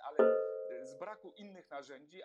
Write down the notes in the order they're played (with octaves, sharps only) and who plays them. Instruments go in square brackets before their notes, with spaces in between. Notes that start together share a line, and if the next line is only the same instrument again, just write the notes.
[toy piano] A4 B4 C5 D#5